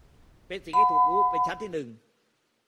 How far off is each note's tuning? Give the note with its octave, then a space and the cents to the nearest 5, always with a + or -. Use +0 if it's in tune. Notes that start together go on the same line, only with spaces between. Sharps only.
F#5 -30 B5 +30